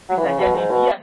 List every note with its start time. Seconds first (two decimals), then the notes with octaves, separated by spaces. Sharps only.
0.09 F#3
0.17 E3
0.24 C#3
0.39 B2
0.55 G#2
0.70 B2